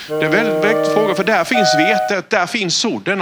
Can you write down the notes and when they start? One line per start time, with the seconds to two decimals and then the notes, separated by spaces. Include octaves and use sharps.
0.10 D#3
0.61 D5
1.55 D#5 F#5